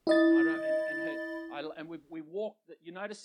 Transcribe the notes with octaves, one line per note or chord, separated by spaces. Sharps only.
E4 D#5 A6